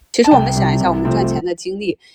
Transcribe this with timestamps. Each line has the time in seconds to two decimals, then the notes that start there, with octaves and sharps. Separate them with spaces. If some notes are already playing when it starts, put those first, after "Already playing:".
0.24 A5
0.31 C2 G5
0.56 C3 G3
0.81 C2
1.05 C3 F3 A3 C4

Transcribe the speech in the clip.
其实我们想一下，我们赚钱的经历